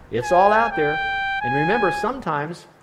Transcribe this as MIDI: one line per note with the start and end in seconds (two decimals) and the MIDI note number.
0.23 0.67 80
0.72 1.41 79
1.41 2.07 80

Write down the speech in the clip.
It's all out there. And remember, sometimes